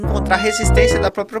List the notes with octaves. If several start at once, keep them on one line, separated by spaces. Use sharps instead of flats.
C#2
F5
B1
B4
E2